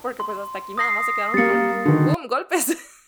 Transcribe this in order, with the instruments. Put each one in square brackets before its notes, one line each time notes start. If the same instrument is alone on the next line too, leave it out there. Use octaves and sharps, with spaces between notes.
[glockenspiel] C6
D#6 A#6 C7
[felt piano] G3 A#3 [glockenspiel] A6 C#7
[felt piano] D3 D#3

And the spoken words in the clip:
Porque pues hasta aquí nada más se quedaron con, ¡pum!, golpes.